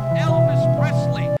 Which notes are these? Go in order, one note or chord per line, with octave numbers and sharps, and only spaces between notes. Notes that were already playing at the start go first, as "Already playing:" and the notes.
Already playing: C3 G#3 E5
E3
B2
C#4
G#3
E3 D5
C#4
G#3